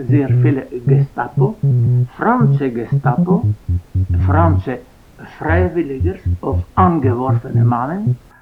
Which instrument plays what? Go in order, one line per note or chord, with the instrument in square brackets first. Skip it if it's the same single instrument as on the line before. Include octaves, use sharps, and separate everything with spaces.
[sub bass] B2
A#2
B2
C#3
C#3
C#3
B2
A#2
B2
C#3
C#3
C#3
F3
F3
G#2
F2
F#2
F2
F#2
F2
F2
F2
F2
F#2
G#2
A#2
A#2
B2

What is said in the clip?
zeer veel Gestapo, Franse Gestapo, Franse vrijwilligers of aangeworvene mannen,